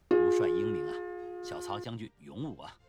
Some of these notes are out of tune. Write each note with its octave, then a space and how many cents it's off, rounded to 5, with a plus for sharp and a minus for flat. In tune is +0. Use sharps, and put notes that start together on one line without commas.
F4 +30 G#4 +0